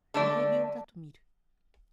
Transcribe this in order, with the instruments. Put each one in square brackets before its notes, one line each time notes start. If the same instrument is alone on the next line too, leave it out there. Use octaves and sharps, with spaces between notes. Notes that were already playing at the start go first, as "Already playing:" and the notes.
[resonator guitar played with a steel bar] D3 A3 D5